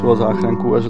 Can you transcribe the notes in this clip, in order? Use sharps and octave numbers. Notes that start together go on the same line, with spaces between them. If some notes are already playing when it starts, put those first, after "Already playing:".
Already playing: G2
F#3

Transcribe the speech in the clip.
volat záchranku a že